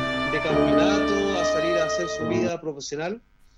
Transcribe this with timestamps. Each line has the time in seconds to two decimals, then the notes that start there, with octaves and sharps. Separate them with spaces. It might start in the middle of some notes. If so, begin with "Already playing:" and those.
Already playing: C2 C3 D5
0.50 D2 D3 D#5
0.92 D5
1.35 D#5
2.20 A#2
2.28 A2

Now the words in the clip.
campeonato, a salir a hacer su vida profesional.